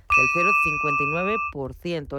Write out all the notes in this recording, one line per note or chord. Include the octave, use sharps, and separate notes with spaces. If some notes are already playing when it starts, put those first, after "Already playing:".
D6 D#7 E7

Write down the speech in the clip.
del 0,59%.